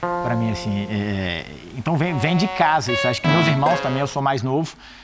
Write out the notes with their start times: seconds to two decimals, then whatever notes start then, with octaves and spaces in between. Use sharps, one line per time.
0.03 F3
2.09 F#3
2.89 C#5
3.24 E2 A2 E4
3.66 C#3 C5 C#5